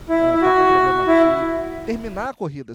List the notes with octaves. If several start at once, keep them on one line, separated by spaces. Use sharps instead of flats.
E4
E4
F#4
E4